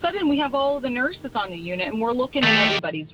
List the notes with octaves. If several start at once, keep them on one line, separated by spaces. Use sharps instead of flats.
D#3 A3 G4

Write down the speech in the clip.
sudden we have all the nurses on the unit and we're looking in everybody's